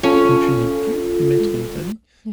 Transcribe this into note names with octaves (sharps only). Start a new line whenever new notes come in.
C#4 F4 A4